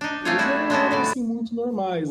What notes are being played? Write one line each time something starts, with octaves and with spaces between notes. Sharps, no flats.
D4 D#4
A3 C4 F4 G#4 C#5
D4 E4 F#4
G#3 A3 B3 D4 E4 F#4
A2 D3 D5